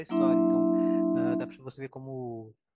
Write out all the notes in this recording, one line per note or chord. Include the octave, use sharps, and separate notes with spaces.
F#3 A#3 D4 E4 E5 C6